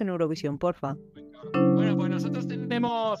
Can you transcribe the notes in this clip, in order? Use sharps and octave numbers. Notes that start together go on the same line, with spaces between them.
C#3 F#3 C#4 D4 E4 C5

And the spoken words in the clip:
en Eurovisión, porfa. Bueno, pues nosotros tenemos,